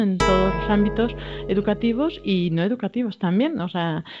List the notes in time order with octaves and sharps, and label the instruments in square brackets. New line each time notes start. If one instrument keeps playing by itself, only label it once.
[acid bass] G1 [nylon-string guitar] D2 A#4 [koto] E4 [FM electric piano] G#4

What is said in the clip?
En todos los ámbitos educativos y no educativos también, o sea,